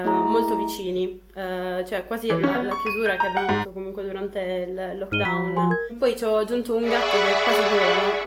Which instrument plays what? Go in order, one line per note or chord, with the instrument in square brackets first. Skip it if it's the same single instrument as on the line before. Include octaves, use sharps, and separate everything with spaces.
[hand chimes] A3 E4 G#4 A#5
[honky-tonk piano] E3
C#4
B3
C#6
D#7
G6
A#5
F#5
G#2
[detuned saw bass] G#2 [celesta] F6 D#7 G7
[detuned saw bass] F3 [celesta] B5 B6
[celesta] G#5 C6
A#4 G#6
[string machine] G#4 D5 E5 F#5 B5 C#6